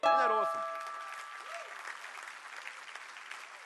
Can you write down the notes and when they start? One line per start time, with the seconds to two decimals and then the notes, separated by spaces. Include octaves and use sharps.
0.03 E5 G#5 D6 E6 G#6